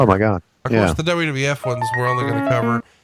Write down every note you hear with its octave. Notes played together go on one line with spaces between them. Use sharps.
D#5
A5
A#6
C#6
C#3
C#4
E5
A#3